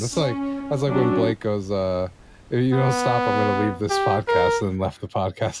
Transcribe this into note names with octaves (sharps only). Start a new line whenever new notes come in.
C#4
F#3 C#4 D4
B3
G4
A#4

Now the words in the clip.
that's like that's like when Blake goes, uh, "If you don't stop, I'm going to leave this podcast," and then left the podcast